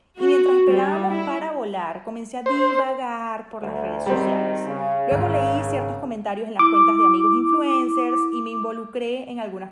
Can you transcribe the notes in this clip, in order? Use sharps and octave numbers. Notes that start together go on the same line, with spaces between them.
F#4
G3
E4
C5
D2
G#1 D#3 G3 C4
C#3
G#1
E4 D6